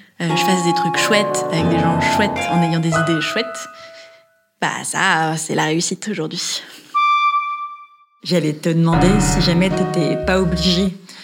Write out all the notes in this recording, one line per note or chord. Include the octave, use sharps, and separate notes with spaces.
F3 C#4 G#5 A#5
B2 D3 F3
F#4
F#1 F2 E3 A4 G#5
C5 F5 G#5 D7
E5 D#6 F#6
D6
E1 C2 F#2 D3
D#3 D#4 F#4 D#5
C#2